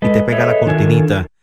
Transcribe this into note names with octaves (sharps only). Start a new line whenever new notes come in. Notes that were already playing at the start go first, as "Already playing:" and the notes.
G#3 A4 B4 D#5
G#4 A4 B4 C#5 D#5 E5
D#3 D4 F4 A4 A#4 G#5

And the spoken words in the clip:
y te pega la cortinita